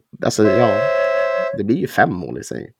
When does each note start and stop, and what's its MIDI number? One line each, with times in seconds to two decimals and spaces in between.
0.44 1.48 72
0.44 1.55 73
0.44 1.48 76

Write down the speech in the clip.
alltså ja. Det blir ju fem mål i sig.